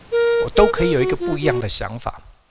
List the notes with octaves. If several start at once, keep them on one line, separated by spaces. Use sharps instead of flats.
A#4
A#4
A#4
F#4
F4
F#4